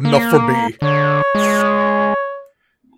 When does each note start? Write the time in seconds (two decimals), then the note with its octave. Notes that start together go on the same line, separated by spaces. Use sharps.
0.05 A#3
0.82 D3 C#5
1.35 G#3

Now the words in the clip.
enough for me.